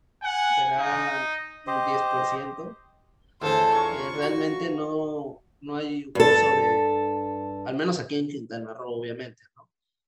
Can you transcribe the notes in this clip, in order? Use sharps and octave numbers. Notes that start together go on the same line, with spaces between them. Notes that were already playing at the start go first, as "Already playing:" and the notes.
F#5 G#5
D#4
G4 C5 D#5
E2 A2 D3 E3 A4 C5
F4 C#5 A#5 C#6
F#4
G2 A4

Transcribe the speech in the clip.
será un 10%. Eh, realmente no, no hay uso de, al menos aquí en Quintana Roo, obviamente, ¿no?